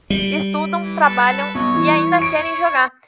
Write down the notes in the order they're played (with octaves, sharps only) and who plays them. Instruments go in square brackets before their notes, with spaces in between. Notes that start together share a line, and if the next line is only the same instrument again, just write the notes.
[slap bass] G3
[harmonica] E3
A4 B4 A5
[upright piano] B1 [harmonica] C#5
[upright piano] E3
[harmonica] E4 C#5 [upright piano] C#6 D7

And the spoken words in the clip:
estudam, trabalham e ainda querem jogar.